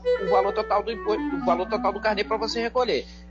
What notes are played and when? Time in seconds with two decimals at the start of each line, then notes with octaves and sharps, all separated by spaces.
0.05 B4
0.16 A4
0.27 B4
0.43 A4
0.92 F#4
1.04 E4
1.17 D4
1.29 C#4
1.41 B3
1.57 A3
1.68 A3
1.74 B3
1.90 A3
2.06 B3
2.22 C#4
2.38 D4
2.49 E4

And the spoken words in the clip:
o valor total do imposto, o valor total do carnê para você recolher.